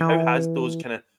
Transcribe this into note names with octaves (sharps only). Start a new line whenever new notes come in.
E3